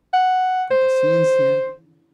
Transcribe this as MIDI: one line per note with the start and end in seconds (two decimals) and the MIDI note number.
0.13 0.65 78
0.71 1.71 72